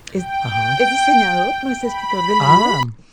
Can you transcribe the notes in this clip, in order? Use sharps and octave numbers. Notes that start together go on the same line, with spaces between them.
G5
B5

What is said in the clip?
Es diseñador, no es escritor de libros. Ah.